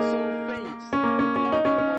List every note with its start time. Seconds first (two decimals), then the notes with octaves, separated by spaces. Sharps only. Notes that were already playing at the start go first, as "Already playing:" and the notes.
Already playing: A#3 D#4 G#4 A#4
0.93 C#4
1.03 A#3
1.19 C#4
1.36 C#4
1.52 D#4
1.65 C#4
1.78 C#4